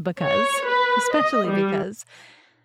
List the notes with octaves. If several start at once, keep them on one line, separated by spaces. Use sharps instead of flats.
C#5
B4
D#5
G3